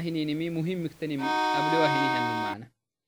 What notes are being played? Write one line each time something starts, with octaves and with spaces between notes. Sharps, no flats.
D#4 F#4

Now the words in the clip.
hininimi muhimmiktanimi ablewa hinihannu macna